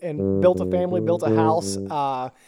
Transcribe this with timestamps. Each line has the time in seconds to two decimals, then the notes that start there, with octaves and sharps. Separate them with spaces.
0.18 G2
0.54 F#2
0.90 A2
1.26 A2
1.60 G2